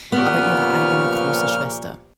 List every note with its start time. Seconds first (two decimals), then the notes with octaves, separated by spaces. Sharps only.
0.12 A#2 C#3 F3 B3 G4 C#6 F6